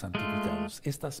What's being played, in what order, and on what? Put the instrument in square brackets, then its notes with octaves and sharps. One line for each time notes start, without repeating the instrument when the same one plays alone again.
[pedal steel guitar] G#3 A3 F4